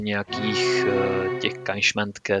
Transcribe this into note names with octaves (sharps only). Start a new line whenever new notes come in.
C3 F#4